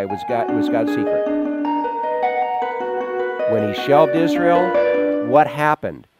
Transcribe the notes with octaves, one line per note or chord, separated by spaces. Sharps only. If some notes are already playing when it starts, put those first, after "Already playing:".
Already playing: F5
G#5
F#4
D4
D4
G#4
D#5
D4
D4
A#5
B4
D#5
F#5
A#5
B4
F#4
F#4
B4
D#5
F#4
F#4
D5
D4
F4
B4
D5
D4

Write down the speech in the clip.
It was, God, it was God's secret. When he shelved Israel, what happened?